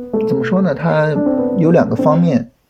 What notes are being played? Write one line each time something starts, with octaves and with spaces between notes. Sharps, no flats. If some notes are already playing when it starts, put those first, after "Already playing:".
Already playing: B3
A3
D4
C4
B3
C4